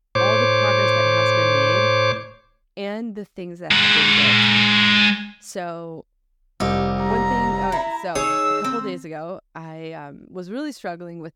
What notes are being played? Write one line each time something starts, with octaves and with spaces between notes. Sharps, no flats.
A2 C5 C#5 D6
G#3 F#5
F1 C2 D#4 G4
A#5
E4
D#3 D#4 G#4 C#5 D#6 E6
C4